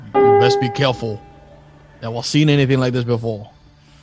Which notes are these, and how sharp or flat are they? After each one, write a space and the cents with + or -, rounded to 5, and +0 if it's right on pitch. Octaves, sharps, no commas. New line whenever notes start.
G4 +45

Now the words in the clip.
you best be careful. Never seen anything like this before.